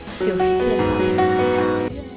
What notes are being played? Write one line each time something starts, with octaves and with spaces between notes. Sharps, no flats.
F#3
F#4
B3
G#2
F#3
F#4
B3
G#2